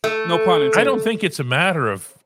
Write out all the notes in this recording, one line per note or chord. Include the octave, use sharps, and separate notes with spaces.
A3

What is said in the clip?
No pun intended. I don't think it's a matter of